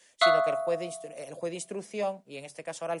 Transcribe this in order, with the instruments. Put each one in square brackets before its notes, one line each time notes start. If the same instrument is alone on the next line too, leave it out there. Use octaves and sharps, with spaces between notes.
[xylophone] E5 F5 C#6 D#6 E6 F#6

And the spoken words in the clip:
sino que el juez, de el juez de instrucción, y en este caso ahora el